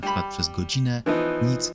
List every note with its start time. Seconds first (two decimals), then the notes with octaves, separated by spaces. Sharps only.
0.03 G3 B5
1.06 E3 F3 B3 D#4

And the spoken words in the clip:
przykład przez godzinę nic